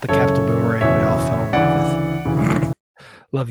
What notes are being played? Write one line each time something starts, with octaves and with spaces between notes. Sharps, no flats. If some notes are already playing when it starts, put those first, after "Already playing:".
F#1 F#2 C#3 A4 C#5
F#1 E2 B2 C#5 E5
D2 C#3 E3 D5 F#5
E1 D2 C#3 E3